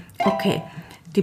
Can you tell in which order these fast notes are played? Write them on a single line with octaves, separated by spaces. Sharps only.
F5 G5 E5 C6 B5